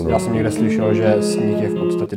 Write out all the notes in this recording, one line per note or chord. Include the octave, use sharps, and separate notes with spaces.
F#3
D#3
A3
F3
G#3
F3
G#3
F3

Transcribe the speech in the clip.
já, no. já jsem někde slyšel, že sníh je v podstatě